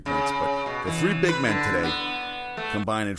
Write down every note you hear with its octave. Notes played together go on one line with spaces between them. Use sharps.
C#3
B2
E3
B4
D3
B3
A3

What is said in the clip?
points. But the three big men today combined